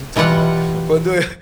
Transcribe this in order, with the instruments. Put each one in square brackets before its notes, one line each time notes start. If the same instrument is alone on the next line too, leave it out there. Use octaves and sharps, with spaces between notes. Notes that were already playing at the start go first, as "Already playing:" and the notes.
[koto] B2 E3 G3 F4 F#5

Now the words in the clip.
Então, quando eu,